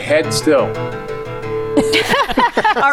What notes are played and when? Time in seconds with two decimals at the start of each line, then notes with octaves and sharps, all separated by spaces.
0.07 B2
0.24 A2 D3
0.41 B2
0.58 A2 D3
0.74 B2 E3
0.92 D3 G3
1.08 D3 G3
1.25 B2 E3
1.42 A2 D3